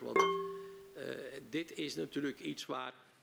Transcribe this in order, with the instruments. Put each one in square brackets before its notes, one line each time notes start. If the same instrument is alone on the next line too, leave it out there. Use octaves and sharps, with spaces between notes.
[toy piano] G4 C#6